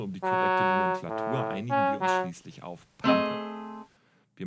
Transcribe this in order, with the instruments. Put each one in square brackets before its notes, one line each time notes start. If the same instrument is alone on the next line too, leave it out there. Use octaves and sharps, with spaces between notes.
[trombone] F#3
A2
C#4
F#3
[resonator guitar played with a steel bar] A3 C4 G#4 D#5